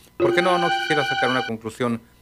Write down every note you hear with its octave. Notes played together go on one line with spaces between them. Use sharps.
F4 F#4 C#5 G5 F#6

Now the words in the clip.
porque no, no quisiera sacar una conclusión